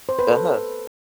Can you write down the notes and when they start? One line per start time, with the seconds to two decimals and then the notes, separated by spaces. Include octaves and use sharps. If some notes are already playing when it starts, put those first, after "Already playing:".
0.09 C5
0.19 B4
0.27 A4